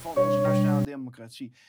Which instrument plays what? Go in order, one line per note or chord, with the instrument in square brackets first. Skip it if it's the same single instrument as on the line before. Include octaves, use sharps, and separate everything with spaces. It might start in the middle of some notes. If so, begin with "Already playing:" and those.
[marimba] B2 G3 D4 G4 [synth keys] C#5 C#6
[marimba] B2 G3 D4 G4